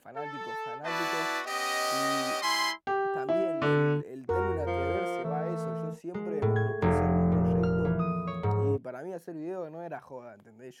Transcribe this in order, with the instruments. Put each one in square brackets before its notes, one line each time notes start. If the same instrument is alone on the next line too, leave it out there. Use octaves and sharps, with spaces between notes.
[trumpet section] A4
B3 E4 F#4 B4 D5 A5
B3 C#4 G4 D#5
G3 E4 G#5 B5 C6
[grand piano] G4
E4
D3
[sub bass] F2 [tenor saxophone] F#4 [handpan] A#4
[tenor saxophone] F3
[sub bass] E3 [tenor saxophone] A3
[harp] G#3
A2
G#6
F1
A#2
F6
E3
D#6
C#5
G#2